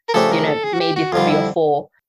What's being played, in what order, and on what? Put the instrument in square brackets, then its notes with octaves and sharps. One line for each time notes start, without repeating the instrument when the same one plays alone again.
[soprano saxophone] A#4
[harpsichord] C#3 F3 A3 D4 G4 [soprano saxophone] A4
[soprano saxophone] A#4
A4
G#4
F#4
G4
F#4
[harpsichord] F2 D3 G3 [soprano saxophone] F4
[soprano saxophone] E4